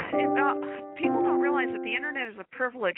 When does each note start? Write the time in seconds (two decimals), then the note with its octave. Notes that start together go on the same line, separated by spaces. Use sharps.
0.13 D4 G4
1.04 C4 F4